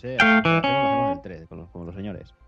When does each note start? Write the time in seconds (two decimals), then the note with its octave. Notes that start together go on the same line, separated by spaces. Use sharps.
0.20 A3 F5 G5
0.45 E3
0.64 C#4